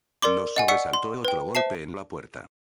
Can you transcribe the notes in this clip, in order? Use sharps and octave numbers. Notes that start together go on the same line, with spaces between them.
A#4 D5 C6 D6
D#5 F#5 G#5
D5 F#5 C#6 E6 B6 C#7
C6
B4 G5
C5 E5 A5 C7